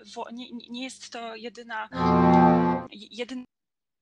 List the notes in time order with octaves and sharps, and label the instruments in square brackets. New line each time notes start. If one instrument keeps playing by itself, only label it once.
[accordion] F2 B2 F3 C4